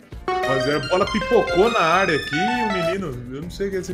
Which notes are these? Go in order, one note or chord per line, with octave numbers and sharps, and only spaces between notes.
F#4
D#5
G6
F6
C6
C5
F5
D#6
A6
F#5
A5
E5